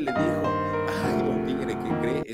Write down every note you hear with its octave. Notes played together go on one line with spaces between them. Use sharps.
F5
G2 D#3 A#3 D#5
C5
A#4
D2 C3 F3 A3
F2 D#3 A#3